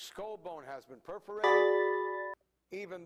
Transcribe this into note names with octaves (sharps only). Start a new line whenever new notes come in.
F#4 G#4 D5 B5 A6